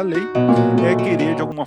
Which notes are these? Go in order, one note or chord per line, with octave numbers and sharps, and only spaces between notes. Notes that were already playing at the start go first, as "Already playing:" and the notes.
Already playing: D#4
F#4
B2 F#3
A#2
F#3
A#2 A3
F#3
F#3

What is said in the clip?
lei, é querer de alguma